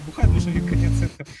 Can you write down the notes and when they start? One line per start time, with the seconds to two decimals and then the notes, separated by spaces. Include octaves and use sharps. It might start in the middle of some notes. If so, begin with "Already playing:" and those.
0.22 A#1 F2
0.37 F3
0.55 D3 F3
0.71 A1